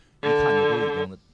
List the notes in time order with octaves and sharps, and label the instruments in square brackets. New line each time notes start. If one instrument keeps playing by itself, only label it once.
[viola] D3